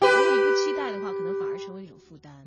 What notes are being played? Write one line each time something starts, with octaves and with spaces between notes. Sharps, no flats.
G4 B4